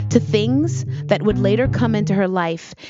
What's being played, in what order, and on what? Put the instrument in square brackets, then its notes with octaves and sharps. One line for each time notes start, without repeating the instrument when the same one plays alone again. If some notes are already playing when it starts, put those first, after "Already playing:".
Already playing: [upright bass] G#2
[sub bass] D3
D3
C3
C3
C3
D3
[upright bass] B2
[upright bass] G#2 [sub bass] C3
[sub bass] D3
D#3